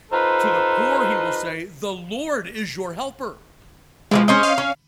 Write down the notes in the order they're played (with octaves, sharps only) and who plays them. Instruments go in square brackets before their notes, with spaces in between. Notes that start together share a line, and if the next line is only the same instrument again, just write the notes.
[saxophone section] D#4 F4 A4 B4 C5
[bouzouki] B2 E3 F3 [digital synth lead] G#3
[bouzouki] C#4 C5 D#5
[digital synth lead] F5
[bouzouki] C#4